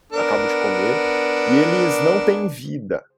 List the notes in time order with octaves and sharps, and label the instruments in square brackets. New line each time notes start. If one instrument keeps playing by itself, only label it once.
[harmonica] B3 D4 A#4